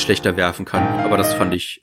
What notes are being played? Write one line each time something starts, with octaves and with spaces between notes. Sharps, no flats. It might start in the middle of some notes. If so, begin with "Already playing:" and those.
Already playing: D#2 D3 F3
A#1 G#2 D#3 G5
F5
D#5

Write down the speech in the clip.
schlechter werfen kann. Aber das fand ich